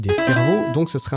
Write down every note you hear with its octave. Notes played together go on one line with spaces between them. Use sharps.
G#4
E4
C4
E4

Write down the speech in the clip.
des cerveaux. Donc, ce serait